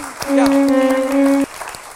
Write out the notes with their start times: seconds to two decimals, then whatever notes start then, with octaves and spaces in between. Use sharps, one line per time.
0.27 C#4
0.68 C4
1.10 C#4